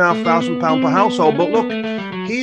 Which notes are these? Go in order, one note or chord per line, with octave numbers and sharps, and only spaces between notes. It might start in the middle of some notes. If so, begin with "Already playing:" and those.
A3
A#3
B3
C4
B3
A3
C#4
D4
B3
A3
A3
G3
F#3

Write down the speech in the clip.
a half thousand pound per household. But look, he